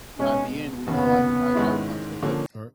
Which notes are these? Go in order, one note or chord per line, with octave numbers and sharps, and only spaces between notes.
B1 B2 G#3 C#4
F1 D#2 C#3 B3
G#2 D#3 G#3 C#4 E4
D3 F3 A#3 C#4